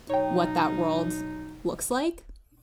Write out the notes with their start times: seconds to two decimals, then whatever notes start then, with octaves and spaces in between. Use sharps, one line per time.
0.10 B2 F#3 D#4 C#5 G5